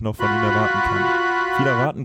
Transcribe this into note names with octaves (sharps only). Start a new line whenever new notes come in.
F4 F#4 B5 F#6